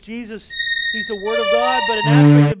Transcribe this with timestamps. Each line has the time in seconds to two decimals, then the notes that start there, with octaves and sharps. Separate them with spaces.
0.49 A#6
1.24 D5
1.60 A#5
2.03 D3